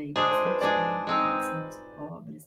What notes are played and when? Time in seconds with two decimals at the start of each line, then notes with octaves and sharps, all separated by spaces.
0.16 G#3 D4 G#4 C5
0.31 C5
0.46 B4
0.61 G#3 D4 G#4 D5
1.07 G#3 C4 D#4